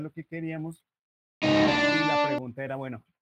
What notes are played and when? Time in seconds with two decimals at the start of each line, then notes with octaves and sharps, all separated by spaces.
1.43 C#2 D#4
1.67 D4